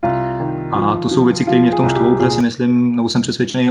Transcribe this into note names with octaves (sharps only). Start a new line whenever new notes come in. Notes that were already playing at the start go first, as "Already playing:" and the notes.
C2 F4
D#3
F3
F3
F3 F4
G#4
C2
G4
A#2 G#4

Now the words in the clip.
A to jsou věci, které mě v tom štvou, protože si myslím, nebo jsem přesvědčený